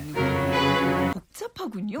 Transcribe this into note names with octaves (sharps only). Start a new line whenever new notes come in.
F2 C#3 F#3 A#4
G#4 B4